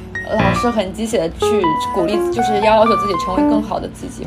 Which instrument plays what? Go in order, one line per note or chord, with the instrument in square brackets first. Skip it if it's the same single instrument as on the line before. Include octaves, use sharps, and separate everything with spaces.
[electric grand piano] A#6
A#1
D6
[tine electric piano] G#4
B5
D#5
F4
F#5
A5
D6
C6
D4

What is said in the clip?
老是很鸡血的去鼓励，就是要要求自己成为更好的自己。